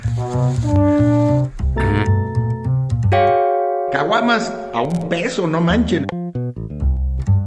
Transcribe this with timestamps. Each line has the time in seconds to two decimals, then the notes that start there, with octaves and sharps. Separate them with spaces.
0.17 B2
0.64 D4
1.75 F2 B2 A3 A4 A#5 A6
3.12 F#4 G#4 C#5 F5 G5
5.70 D#2
5.90 G2
6.12 F3
6.35 B2
6.56 A1
6.70 D2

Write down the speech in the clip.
Caguamas a un peso, no manchen.